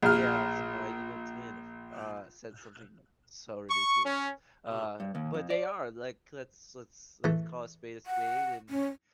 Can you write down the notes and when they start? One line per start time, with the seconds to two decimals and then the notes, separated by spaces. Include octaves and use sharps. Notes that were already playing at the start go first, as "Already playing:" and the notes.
0.02 A#1 F6
3.69 C#6
4.05 C#4
5.00 G2
5.15 D#2
5.34 F2
5.50 D5
7.24 E3 A3
8.07 F#5
8.70 C#4